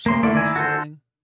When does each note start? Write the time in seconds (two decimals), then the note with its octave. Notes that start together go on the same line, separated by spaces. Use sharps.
0.06 A#3 C6
0.23 A3 A#3 E4 D5
0.35 D#3 E4 G#5
0.55 F#4 A4 C5